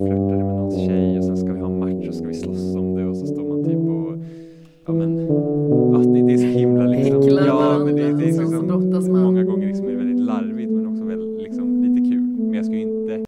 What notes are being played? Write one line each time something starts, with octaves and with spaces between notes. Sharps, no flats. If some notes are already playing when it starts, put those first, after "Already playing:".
Already playing: G2
F#2
F#2
F#2
E2
F#2
D3
E3
E3
D3
B2
B2
C#3
D3
E3
F#3
F#3
G3
B3
A3
A3
B3
A3